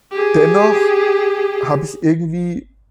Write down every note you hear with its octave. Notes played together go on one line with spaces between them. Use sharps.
G4 G#4